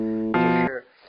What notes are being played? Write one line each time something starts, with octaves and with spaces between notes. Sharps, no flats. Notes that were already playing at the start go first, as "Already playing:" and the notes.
Already playing: A2
B2 F3